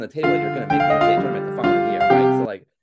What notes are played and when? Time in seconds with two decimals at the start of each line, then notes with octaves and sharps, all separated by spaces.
0.23 D3 F4 F5
0.70 D3 G5
0.80 F5
0.90 D#5
1.01 F4 F5
1.17 G3
1.63 G3 F4 F5
2.00 F5
2.10 C3 G4 G5